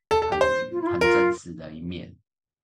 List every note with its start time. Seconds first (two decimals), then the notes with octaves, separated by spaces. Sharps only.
0.11 A4
0.22 A4
0.32 G4
0.41 C5
0.71 F4
0.81 E4
0.86 F4
1.01 F4 A#4